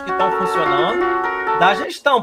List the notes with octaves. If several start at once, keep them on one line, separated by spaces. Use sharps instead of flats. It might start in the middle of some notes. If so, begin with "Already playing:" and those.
Already playing: C#4
F#4
A4
A#4
A4
F#4
F4
F4
F4
F#4
A#4
A4
F#4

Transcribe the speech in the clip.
que estão funcionando, da gestão,